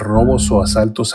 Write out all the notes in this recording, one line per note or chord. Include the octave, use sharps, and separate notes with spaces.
D1 A1 D2 G#3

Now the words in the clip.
robos o asaltos